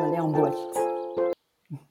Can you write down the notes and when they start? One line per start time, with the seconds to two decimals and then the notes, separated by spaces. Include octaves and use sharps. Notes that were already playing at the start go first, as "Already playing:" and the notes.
Already playing: F4 A4 C5 A5 B5
0.34 F4 A4 C5 G5 A5
0.75 F4 A4 C5 G#5 A#5
1.17 F4 A4 C5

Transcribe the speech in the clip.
allait en boîte.